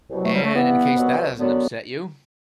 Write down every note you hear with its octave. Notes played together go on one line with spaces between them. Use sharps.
C2 B2 F#3
A3
G3
A3
G2 E3 B3
C2 B2 F#3
F#2 D3 F#3 B3